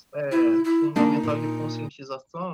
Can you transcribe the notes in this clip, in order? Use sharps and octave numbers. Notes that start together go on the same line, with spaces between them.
E4
E4
C#3 A#3 D4 D#4
A#2